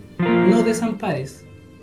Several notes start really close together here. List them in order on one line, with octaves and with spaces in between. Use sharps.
F3 F4 A#4 A#3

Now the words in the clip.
No desampares